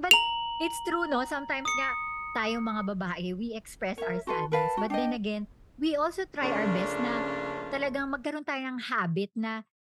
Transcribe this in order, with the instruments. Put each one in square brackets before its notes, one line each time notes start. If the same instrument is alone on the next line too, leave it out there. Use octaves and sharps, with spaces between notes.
[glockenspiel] A#5 F#7 [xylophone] F7
[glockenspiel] D#6 C#7
[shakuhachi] A#4 [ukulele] C#5 E5
[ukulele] F#4 A4 B4 [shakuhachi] C6
[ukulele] A#4 B4 F5 [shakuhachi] A5
[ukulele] F#4
[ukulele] D4 D#5 [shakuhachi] G5
[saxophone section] C#3 F3 A3 A#3 C#4 D4